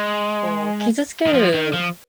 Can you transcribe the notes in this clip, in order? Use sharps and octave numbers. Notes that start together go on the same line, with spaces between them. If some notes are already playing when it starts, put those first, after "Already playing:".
Already playing: G#3
D#3
F3
D#3
F3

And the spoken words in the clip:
こう傷つける